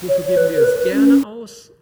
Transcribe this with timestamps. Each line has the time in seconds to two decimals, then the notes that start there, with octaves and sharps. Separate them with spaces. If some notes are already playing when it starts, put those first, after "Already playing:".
0.09 C#5
0.25 C#5
0.37 B4
0.57 A#4
0.64 B4
0.92 C#4